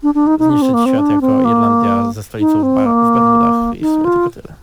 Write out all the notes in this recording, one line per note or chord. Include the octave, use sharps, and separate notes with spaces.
D4
D4
D#4
D#4
D4
C4
A#3
C4
D4
C4
A#3
D#4
C4
A#3
D#4
F4